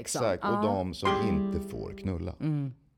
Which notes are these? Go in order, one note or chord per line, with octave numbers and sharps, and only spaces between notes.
G3 E4 G4 G#4 C6